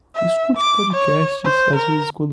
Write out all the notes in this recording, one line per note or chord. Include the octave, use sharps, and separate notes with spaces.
E5
D6
C#5
C5
A#4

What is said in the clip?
Escute podcasts, às vezes quando